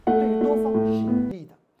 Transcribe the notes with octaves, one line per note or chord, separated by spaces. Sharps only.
A3 F#5
A3
A2
B3